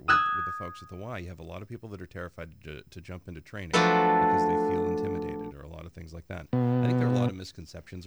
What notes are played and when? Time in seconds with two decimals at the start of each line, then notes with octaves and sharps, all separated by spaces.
0.08 D#6 E6 F#6 G#6
3.73 F3 F#3 A3 D4 A4 B4
6.53 B2